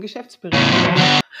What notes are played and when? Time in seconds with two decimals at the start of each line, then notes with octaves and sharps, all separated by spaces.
0.53 E2 A2 C#3
0.72 F3 F#3
0.97 D3 B3